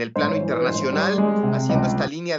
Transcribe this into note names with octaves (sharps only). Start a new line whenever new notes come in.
G#2 C5
C#5
E3
B4
G#2 C5
G3
G#3
C3
C#2